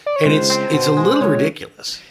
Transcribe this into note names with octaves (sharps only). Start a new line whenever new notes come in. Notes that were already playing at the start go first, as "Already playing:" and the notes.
D5
C#5
C#2 C5
C4
B2
G#3
C#2 C#5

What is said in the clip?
And it's it's a little ridiculous.